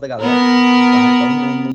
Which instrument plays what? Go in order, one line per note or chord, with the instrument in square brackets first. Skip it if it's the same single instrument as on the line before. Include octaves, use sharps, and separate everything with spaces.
[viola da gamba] B3 A#4